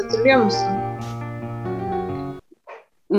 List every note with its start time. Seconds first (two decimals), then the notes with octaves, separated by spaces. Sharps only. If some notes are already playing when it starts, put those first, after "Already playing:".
Already playing: A#3
0.10 A#2
0.31 A#2 G4
0.41 A#4
0.48 G4
0.54 D4
0.76 A#2
0.99 A#2
1.21 D4
1.42 A#2
1.65 F#2 F#4
1.79 G4
1.87 F#2 F#4
2.09 C#3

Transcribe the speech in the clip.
Hatırlıyor musun? Hı